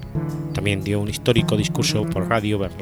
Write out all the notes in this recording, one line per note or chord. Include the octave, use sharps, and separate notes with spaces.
D3 E3
D#3 F3
D3
D#3
E3
F3